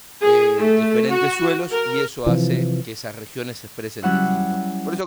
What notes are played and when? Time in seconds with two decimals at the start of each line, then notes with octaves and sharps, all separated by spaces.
0.22 G#4
0.57 A3
1.10 F#4
1.72 A#4
2.26 C3 E3 F3
4.02 F#3 G3 C#4 E4 F#5 E6